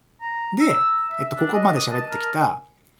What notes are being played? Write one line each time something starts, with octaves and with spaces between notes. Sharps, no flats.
A#5
E6
E5
D4
D#5
D#6
A5
A#4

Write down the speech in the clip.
で、えっと、ここまで喋ってきた、